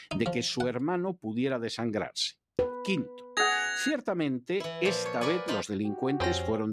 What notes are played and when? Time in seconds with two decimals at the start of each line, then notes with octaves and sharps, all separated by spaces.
0.11 D#4
0.26 F3
0.60 F#5
2.59 B4
3.37 G#4 F#5 G#6 A#6 F7
4.60 E3 E4
4.85 A#2 F3
5.06 C#5
5.21 A#4 B4 D5 F#5 G#5
5.48 F3 D#4 F4 B5
5.83 F#4 G4
6.20 F2 C4 C#4 C5 A#6